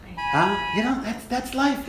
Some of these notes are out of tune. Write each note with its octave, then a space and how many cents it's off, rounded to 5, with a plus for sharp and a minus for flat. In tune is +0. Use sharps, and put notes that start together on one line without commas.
G#5 +0 B5 -20